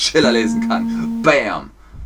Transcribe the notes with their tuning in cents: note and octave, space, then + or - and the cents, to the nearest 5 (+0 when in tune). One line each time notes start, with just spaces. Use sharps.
A#3 -30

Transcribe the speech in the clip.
Schiller lesen kann. Bam!